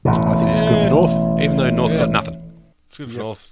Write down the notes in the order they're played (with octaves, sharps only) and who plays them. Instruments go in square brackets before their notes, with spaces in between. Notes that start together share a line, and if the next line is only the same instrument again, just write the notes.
[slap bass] A1 B2